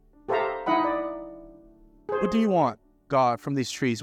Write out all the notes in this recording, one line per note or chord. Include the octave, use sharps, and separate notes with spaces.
G4 A4 C5 E5 F5 A#5
D#4 E4 D#5 F#5 B5
D5
G#4 C5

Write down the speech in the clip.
What do you want, God, from these trees?